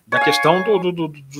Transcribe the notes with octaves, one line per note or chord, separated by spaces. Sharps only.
C#5 F5 G#5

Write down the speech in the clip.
Da questão do, do, do,